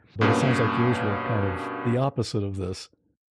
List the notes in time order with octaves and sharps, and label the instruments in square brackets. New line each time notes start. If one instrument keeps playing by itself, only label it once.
[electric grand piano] G2 B2 A#3 C#4